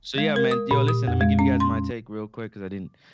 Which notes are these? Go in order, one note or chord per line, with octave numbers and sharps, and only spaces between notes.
G#3
A#4
D#6
A#2
D#6
F2
G#3
C#4
C6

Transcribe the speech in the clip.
So yeah, man. Yo, listen. Let me give you guys my take real quick because I didn't